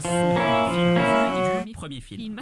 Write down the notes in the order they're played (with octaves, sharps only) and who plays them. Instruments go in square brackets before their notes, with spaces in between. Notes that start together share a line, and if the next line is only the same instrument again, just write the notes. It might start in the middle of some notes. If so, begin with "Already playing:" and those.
[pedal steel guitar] F3
A#3 C#4 E4
F3
A#3 C#4 E4
F#3